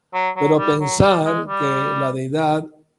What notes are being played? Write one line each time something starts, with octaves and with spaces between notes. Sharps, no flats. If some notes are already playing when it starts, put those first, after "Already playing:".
F#3
F#3
G3
F#3
G3
G#3
G3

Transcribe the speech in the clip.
Pero pensar que la deidad